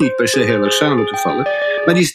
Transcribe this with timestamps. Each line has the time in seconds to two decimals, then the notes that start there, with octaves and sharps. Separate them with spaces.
0.02 C5
0.18 C5
0.34 G#4
0.50 C5
0.65 G#4
0.82 G#4
0.98 G#4
1.14 G5
1.30 G#4
1.46 D5
1.62 D5
1.78 G#4